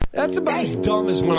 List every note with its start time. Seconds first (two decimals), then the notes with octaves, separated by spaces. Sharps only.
0.16 F#2
0.45 E2
0.75 F#2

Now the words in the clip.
That's about as dumb as when